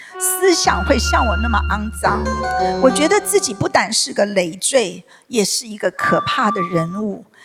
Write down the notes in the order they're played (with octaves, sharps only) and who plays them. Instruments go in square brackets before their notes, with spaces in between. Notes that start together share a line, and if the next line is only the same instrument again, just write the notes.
[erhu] F#4
[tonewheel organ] D2 F3 [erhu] F6
[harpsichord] D2
C5
F#5
F#3
G4
[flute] D6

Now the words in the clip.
思想会像我那么肮脏。我觉得自己不但是个累赘，也是一个可怕的人物。